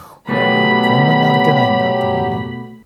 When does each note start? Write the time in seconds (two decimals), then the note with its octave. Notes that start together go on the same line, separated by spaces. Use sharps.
0.29 B2 F#3 A3 B3 G4 B5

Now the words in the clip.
うわあこんなに歩けないんだとかね、